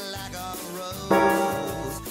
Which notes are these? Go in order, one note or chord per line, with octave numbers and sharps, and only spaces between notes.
G3 E4 G4 A#4 C#5